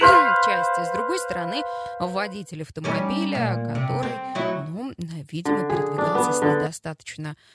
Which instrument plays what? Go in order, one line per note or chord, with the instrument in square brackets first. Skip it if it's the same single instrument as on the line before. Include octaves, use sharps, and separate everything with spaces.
[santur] B4 C5 F5
[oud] G3 C#4 D#4
A#2
C3
C4
F#3 D#4 E4
[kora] D3
G#4
D4
B3
D3